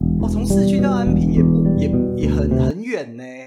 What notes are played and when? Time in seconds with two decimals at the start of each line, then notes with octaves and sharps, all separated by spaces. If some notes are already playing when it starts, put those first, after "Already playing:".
Already playing: E1
0.20 E2
0.50 G3
0.79 B2
1.07 E1
1.37 E2
1.66 G3
1.94 B2
2.23 D2
2.51 C3